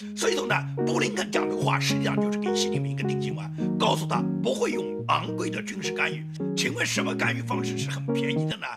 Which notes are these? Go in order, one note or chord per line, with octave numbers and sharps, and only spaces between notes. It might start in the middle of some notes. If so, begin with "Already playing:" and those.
Already playing: G#3
F#4 A#4
C#3
A#3 D#4 F#4 A#4
G#3
D#4 F#4 A#4
C#3
G#3 C#4
G#3
F#4 A#4
C#3
G#3 F#4
D#3
F#3 A#3 D#4
D#3
F#3 A#3 C#4
G#3
D#4 F#4 A#4
A#2
F#3 D#4 A#4
G#3
F#4 A#4
D#3
F#3 C#4 G#4
A#2
G#3 C#4 F#4
A#2
G#3 C#4 F#4
C#3
A#3 C#4 A#4
D#3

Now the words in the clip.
所以说呢，布林肯讲这个话，实际上就是给习近平一个定心丸，告诉他不会用昂贵的军事干预。请问什么干预方式是很便宜的呢？